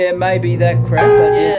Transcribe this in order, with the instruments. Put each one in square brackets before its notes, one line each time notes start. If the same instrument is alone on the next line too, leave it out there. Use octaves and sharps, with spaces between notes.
[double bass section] A#1 B2
[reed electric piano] G#4 G5 G#5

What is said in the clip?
yeah, maybe that crap, but yes,